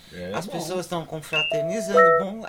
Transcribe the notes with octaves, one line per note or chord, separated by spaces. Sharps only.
E7 F7
E5
B4 E5 E6 A#6